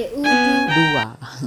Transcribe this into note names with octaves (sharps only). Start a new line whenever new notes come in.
B3 G#5
G5 A#5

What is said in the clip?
u du dua.